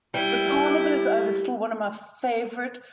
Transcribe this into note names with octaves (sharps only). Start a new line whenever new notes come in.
G3 E4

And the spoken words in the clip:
The carnival is over. Still one of my favorite.